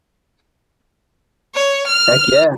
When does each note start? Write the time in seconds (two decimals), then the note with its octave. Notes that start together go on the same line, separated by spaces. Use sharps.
1.55 C#5
1.88 F6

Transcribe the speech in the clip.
Heck yeah.